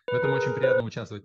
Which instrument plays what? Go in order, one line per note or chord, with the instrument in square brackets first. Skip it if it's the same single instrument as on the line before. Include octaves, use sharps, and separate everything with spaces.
[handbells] B4
G#4 A#4 A#5
[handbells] B4 [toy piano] C5